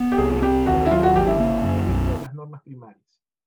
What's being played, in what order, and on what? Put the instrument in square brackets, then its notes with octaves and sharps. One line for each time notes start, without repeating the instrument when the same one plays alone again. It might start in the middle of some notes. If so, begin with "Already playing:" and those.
Already playing: [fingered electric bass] B3
[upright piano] G4
[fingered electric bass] C2 [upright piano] G#4
[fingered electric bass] C4 [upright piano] G4
[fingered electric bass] D#2 [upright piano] F#4
[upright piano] E4
[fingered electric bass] F#3 [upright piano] F4
[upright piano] F#4
[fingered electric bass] G#1 [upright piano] G4
[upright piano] E4
[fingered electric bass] A#3
F#2
B1